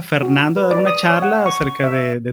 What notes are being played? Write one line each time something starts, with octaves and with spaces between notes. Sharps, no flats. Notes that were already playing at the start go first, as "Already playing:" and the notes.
F#4
B4
D5
D#6
C#5
F#5
C#6
E5